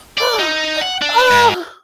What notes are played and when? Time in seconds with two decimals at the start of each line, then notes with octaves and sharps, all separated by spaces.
0.18 D5
0.39 D#4
0.81 F#5
1.02 D4
1.31 G#2